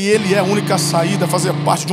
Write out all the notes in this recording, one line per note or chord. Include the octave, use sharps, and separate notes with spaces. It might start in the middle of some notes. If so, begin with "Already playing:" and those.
D3 F3